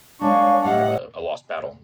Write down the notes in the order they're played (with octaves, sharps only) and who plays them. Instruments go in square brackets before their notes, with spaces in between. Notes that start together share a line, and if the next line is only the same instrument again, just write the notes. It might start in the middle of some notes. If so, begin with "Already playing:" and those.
[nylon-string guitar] G#3 A#3 [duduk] D4 [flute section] C#5 F5 G#5 [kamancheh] C#6
[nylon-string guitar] A2 F5 [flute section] G4 D#5 [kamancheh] F#5